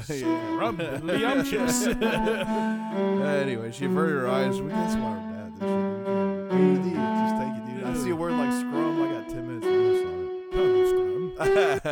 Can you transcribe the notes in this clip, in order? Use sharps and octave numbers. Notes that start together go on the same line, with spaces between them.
E4
C#4
B3
A3
A3
G3
F#3
G3
A3
G3
G3
F#3
A3
B3
B3
E4
F#4
F#4
G4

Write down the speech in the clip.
yeah. Uh, anyway, she averted her eyes. We guess why we're bad at this shit, dude. We can't. ADD, Yeah. will just take it, dude. I see a word like scrum. I got ten minutes of riffs on it. Come, scrum.